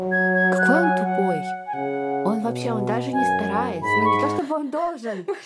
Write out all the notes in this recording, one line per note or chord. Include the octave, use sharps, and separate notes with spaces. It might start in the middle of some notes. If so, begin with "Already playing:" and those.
Already playing: F#3
G#6
G#6
F#6
F#5
G#5
F#5
G#5
C#3 F#5
B2
F#2 G#5
G#2 B5
C#6